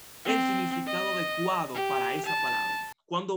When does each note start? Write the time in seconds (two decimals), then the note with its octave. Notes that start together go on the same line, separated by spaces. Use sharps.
0.25 C4
0.87 D#5
1.75 G4
2.25 A5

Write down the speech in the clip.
el significado adecuado para esa palabra. Cuando